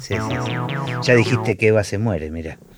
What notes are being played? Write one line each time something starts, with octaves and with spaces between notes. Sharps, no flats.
A2 A3 C#4
C#4
B2 B3 D#4
A2
B2 E3
C#3
B2
B2
A2 F#3